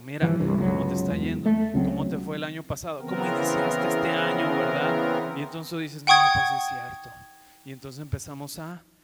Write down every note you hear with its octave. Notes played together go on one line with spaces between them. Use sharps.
G2 E3 F3
C2 G2
G1 C#2 F#3
E2
A3
C#2 C#3 F#3 C4
C#3 E3 B3 C4 A#4
F#5 G5 C#6 D#6 G#6